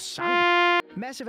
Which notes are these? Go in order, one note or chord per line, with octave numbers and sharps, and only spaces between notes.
F4